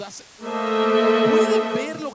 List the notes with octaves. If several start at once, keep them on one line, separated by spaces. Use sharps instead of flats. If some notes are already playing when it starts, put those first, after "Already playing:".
A3 A#3 A4 C5 D#5 E5